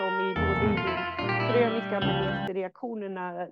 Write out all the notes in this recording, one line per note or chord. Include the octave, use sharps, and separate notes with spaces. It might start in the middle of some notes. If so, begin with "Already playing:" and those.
Already playing: A#4
F1 E2 E3 A#3 A4
F4
E4
F4
A#2 G3 D4 F4
G4
E4
A3
G3
C#2 C#3 F3 G3
G3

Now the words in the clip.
om i både i Mm. din krönika men i efterreaktionerna,